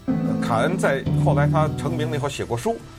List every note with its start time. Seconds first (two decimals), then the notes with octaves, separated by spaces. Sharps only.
0.08 E3 A3 B3 C4
1.06 E2 D3 F#3
1.67 B2